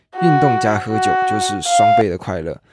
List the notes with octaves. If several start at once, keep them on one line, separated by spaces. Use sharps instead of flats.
F#4
F#4
F5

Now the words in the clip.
运动加喝酒就是双倍的快乐。